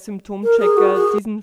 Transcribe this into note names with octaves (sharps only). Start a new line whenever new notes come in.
A#4
G#4
F#4
G#4